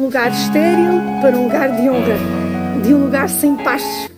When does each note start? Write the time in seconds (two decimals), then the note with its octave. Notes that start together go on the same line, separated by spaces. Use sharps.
0.24 C#3 G#3 C#4 G#4 F#5
0.66 F#5
0.74 G#5
0.81 F#5
1.08 F#5
1.18 G#5
1.28 F#5
1.49 E5
1.63 F#5
1.71 E5
1.91 F#2 E3 B3 E4 C#5
2.08 C#5
2.12 D#5
2.33 D#5
2.54 F#5
3.46 A5
3.58 A3 C#4 G#4 G#5
3.80 A5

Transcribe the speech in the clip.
lugar estéril para um lugar de honra, de um lugar sem pastos